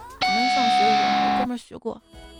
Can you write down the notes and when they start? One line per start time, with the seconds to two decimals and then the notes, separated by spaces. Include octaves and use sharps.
0.22 C#2 F#5